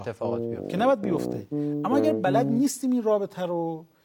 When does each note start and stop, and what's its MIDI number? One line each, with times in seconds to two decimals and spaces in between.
0.22 0.54 46
0.57 0.86 31
1.03 1.36 35
1.51 1.84 50
1.91 2.18 45
2.26 2.57 49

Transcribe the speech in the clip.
اتفاقات بیفته. که نباید بیفته. اما اگر بلد نیستیم این رابطه رو